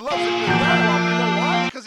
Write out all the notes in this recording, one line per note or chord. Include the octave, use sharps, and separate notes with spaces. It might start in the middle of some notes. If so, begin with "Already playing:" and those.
A#2 F4 G#4
E2 B2 F3 A#3 D4 G6
E5
C4 F5